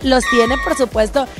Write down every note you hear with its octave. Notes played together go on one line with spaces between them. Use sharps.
C#6 D6 A#6 B6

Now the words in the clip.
los tiene, por supuesto,